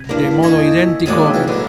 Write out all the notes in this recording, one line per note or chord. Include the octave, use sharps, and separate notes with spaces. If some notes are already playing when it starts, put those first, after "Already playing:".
G2 A#3 D4 E4
D#5 G#5 C#6
D#3 F#3 G#3 A#3 G#4 D5
C2 E3 F4 F#4
B2 D3 F#3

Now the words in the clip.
de modo idéntico